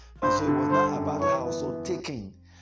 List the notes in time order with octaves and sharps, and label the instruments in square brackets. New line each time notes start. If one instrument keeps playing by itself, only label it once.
[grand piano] G2 [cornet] C5
[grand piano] D3
[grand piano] G3 [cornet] C5
[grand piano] F#2
[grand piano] E3 [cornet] C#5
[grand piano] B3